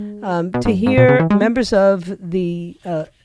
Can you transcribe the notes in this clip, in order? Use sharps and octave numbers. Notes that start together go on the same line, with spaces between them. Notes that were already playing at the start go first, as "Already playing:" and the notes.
Already playing: G#3
B2
G#2
F#2
G#2
B2
C#3
E3
G#3
B3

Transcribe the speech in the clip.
um, to hear members of the, uh,